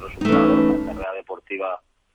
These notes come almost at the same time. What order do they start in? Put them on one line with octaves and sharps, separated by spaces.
D#4 A3 E3 C#4